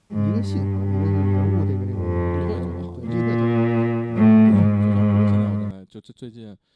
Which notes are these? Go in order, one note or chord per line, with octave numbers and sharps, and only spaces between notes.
G#2
G2
F2
A#2
A2
G#2